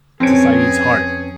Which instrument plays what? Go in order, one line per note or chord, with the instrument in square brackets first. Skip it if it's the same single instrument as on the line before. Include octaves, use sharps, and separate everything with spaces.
[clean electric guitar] F2 C#4 [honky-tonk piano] C4 D7 [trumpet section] G#4 [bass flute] B4